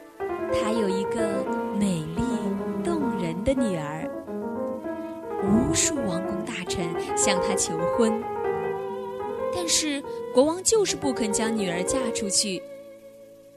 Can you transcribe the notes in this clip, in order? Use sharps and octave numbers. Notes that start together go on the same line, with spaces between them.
G4
F4
E4
C5
C5
A#4
A#4
A#4
E4
C4
A#3
A#3
G#3
G3
G#3
G3
G#3
A#3
C#4
C#4
E4
G#3
A#3
C4
E4
A#4
G#4
G4
F4
E4
F4
E4
C#4
E4
F4
G4
F4
G4
G#4
C5
A#4
G4
G#4
C5
A#4
G#4
G#4
A#4
G4
A#4
G4
G#4
A#4
C5
A#4
G4
G4
A#4
A#4
G#4
G4
A#4
C5
A#4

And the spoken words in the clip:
他有一个美丽动人的女儿。无数王公大臣向他求婚，但是国王就是不肯将女儿嫁出去，